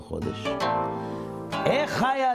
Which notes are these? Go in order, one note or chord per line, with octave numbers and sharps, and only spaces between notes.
G#2 D#4 F#4 A4
B1 G3 A3 C#4 D5
A2 C3 E3 G3 A3 A#3 C4 C5
G3 G#3 C#4 E4 G4 A5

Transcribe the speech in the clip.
חודש. איך חיה